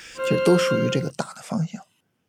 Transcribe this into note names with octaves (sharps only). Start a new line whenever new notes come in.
C5 F6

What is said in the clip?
其实都属于这个大的方向。